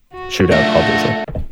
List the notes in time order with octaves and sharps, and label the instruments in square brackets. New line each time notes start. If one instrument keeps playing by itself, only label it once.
[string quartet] F#4
[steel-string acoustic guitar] A3 [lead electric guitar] D4 F4 [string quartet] F#5 [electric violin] A#6